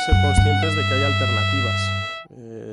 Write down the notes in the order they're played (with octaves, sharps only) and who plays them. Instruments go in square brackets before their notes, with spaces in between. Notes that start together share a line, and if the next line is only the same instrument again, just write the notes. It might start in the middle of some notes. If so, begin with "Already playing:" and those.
Already playing: [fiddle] F#5
[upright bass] F#2
G2
[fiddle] E5